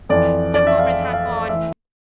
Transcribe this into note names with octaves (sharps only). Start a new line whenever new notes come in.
F2 E3 D5
D5
E5
F5
F5
E3 E5